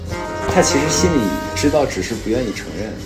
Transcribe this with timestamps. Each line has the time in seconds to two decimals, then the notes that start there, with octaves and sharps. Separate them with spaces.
0.11 F3 D#4
0.26 F2
0.41 C3
0.55 C4
0.69 F3
0.83 F2
0.98 D#3